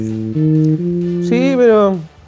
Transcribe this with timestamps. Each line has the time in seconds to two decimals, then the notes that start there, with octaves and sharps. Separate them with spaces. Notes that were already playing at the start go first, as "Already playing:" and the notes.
Already playing: A2
0.35 D#3
0.78 F3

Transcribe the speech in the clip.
Sí, pero